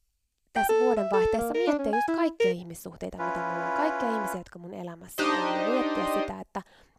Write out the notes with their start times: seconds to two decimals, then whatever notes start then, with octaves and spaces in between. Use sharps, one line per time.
0.56 G5
0.69 A4
0.97 E5
1.13 A4
1.38 A#3
1.54 A#4
1.67 D4
1.79 C#4
1.93 G#5
2.08 E4
2.40 A#4
3.19 C#4 E4 F4 B4
5.18 D4 D#4 G4 C5 D#5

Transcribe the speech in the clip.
tässä vuoden vaihteessa miettiä just kaikkia ihmissuhteita, mitä mulla on, kaikkia ihmisiä, jotka mun elämässä on, ja miettiä sitä, että